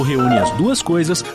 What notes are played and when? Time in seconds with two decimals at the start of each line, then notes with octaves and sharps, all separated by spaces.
0.19 E6
0.25 F#5
0.31 F5
0.36 D#5
0.42 A#5